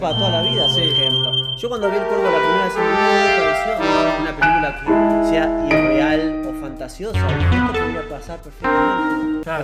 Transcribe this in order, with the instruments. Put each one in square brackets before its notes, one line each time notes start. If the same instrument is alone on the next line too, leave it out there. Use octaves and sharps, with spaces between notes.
[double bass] A#2 A3 [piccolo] G7
[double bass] C3
C3
[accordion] A3 G4 A#4
[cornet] B4
[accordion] G#3 A4 [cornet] G4
[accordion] E5 F5
[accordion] E3 D#4 E4 [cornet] G3
[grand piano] G#5 F#6 D7 E7
G#3 E4 A5
D#3 D#5 D7
[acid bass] F#2
D3
F2
B3
A4
[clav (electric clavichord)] C4 [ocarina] D4 [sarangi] A#4
[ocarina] D#4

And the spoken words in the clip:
para toda la vida, por Sí. ejemplo. Yo cuando vi el cuervo la primera vez en mi vida no me pareció una película que sea irreal o fantasiosa. Dije, esto podría pasar perfectamente. Claro.